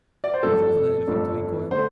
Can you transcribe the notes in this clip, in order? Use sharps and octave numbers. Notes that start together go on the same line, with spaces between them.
D5
C5
G1 F2 F3 A3 D4 A4
G1 F2 F3 A3 D4
D3 A3 C5